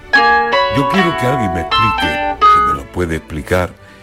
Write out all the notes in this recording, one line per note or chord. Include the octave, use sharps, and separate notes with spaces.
A#3 C#4 G#5
F#4 C#5 B5
E4 F#4
A5 C6 E6
D4 G5
G#4 F#6